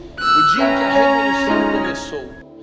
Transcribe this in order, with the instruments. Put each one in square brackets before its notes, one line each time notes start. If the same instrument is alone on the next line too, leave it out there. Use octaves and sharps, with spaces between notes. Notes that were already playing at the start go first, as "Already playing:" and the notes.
[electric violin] E6 F#6
[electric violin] C#4 A#5 [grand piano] B4 E5 G5
[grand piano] C#5 G#5
G#3 D#4 F4
G#6